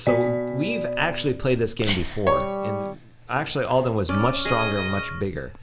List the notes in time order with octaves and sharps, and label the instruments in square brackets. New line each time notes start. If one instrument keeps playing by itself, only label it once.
[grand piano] B2 [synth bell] D5
[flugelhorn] G3 [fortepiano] C#5
[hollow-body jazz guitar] C#4 [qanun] D5 [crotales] C#6 F6
[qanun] G#4 [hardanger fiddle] D#5 D#6 [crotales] A#6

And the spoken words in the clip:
So we've actually played this game before, and actually Alden was much stronger, much bigger.